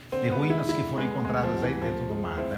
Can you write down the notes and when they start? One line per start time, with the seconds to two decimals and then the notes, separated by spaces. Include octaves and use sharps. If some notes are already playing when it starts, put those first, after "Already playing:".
0.12 D3 C4
0.31 B3
0.40 G#3
0.50 E4
0.69 D3 E4
0.97 G#3 B3
1.25 D2 G#3
1.43 F3
1.53 C3
1.62 E3
1.82 D2 F3
2.10 G#3
2.37 C4 E4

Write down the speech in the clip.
de ruínas que foram encontradas aí dentro do mar. Né?